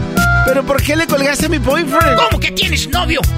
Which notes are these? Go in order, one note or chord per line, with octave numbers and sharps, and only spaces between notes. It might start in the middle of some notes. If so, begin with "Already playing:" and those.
F5
E5